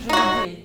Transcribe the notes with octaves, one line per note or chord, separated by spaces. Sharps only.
F#3 D#4 F#4